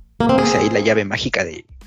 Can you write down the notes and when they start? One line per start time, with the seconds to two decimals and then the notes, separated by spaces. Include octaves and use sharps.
0.20 A#3
0.29 C4
0.38 G#4